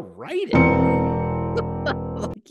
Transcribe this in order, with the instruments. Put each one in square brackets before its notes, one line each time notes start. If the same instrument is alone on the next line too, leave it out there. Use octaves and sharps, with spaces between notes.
[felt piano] E1 E3 C4 C#7